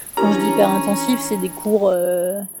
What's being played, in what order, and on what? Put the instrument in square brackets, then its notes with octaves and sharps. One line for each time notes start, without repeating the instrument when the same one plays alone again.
[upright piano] E3 D4 [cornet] C#4 [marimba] E4 G4 A#4 [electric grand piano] A#5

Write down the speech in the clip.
quand je dis hyper intensif, c'est des cours, euh,